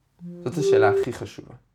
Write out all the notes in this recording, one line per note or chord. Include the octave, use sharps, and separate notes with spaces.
F3
G4